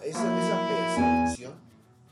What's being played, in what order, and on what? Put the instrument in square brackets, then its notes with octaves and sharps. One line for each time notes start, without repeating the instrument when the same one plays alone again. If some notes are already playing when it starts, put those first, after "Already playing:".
[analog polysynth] F3 F#3 A#3 [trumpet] E4
[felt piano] E2 [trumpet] G#5